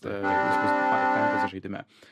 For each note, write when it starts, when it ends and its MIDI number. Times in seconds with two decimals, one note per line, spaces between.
0.23 1.45 55
0.23 1.45 60
0.23 1.45 62